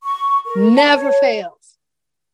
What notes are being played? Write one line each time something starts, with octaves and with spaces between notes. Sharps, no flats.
C#6
A#4
A5
C#5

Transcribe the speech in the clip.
never fails,